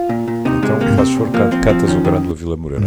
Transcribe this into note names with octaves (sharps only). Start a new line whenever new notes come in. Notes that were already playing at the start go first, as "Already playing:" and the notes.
Already playing: F4
A#2
A#2
C3 D#4
C3 G#3
C3 A#3
C3 C4
A#2
F3 A#3
F3 C4
F3 C4
D#3 C#4
D#3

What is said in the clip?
Então, faz favor, canta, cantas o Grande La Vila Morena.